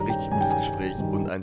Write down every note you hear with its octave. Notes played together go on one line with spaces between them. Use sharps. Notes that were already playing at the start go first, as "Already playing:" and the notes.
Already playing: G2 D#3 G3 A#5
G5
G2 D#3 G3 G#5
G5
G#5
G2 D#3 G3